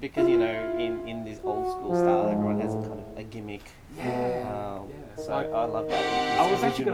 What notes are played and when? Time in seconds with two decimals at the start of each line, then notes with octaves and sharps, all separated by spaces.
0.17 E4 F4
1.44 F#4
1.89 F3
2.22 G#2
2.58 A2
4.02 B2
5.18 D#3
5.89 C4 G4 F#5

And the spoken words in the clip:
because you know, in in this old school style, everyone has a kind of a gimmick. Yeah, Um, yeah. So Like, I love that. It's I was original